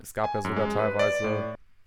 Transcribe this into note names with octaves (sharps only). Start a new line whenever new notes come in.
G#5
F#2
G#3
B4
D5
A2